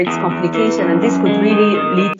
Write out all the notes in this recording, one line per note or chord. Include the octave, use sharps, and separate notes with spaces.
E2
E2
E3
F#2
F#2
G#3
D#3
D#3
D#3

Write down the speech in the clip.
its complication. And this could really lead